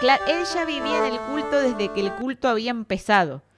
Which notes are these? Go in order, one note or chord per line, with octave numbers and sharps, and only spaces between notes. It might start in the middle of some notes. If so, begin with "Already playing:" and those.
Already playing: D5
G4
E4
A3 A4
B4
A4
A4
D4
A3
G4